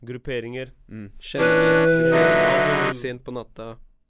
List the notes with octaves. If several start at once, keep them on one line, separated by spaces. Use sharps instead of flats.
E3 C#4 D4 B4
D3 F#3 D#4 E5